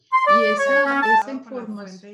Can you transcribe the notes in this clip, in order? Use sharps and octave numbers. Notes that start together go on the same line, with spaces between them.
C6
D5
C#5
C#4
A5